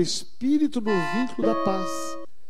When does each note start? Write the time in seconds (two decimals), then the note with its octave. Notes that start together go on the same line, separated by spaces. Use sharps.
0.87 F4 A5 B5
1.42 E4 C#5 D#5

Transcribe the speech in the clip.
Espírito no vínculo da paz.